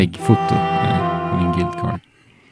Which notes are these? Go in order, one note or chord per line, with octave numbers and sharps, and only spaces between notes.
F2 E3 G4
F4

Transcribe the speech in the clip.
äggfoto eh, på min guild card.